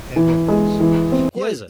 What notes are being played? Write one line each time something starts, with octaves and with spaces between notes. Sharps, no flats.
E3
G#3
E3
C4